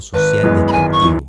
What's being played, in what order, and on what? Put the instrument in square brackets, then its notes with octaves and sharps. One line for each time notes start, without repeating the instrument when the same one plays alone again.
[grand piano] G#1 [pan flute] B4
[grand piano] F#2 E3 G#3 B3
[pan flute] B5
[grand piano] G#1 [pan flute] G#5
[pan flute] C#6
[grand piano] E3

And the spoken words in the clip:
social despectivo.